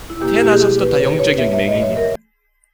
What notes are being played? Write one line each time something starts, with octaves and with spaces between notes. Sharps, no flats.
E4
E2 B2 A#3 G4
G4
G#4
B4
B4
C#5
C#5
E5
E5
D#5
C#5
A#4